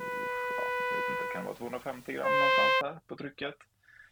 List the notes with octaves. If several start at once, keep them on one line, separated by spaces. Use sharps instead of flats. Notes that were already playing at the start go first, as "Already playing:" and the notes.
Already playing: B4
C5